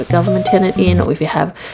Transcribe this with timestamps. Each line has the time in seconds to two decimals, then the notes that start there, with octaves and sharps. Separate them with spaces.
0.10 B2
0.27 D#5
0.47 F#5
0.76 G3
0.87 F#2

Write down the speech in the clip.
a government tenant in, or if you have